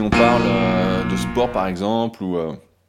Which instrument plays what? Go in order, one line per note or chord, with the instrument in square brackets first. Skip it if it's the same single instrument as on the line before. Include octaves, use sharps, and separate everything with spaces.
[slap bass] B1 [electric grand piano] A#2 A#3 D#7